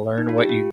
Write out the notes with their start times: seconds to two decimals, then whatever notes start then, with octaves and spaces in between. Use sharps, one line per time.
0.18 D#4
0.29 F4
0.38 G4
0.49 F4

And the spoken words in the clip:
learn what you can